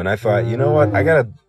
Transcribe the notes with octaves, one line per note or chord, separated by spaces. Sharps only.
A#2
A#2
G#2
G2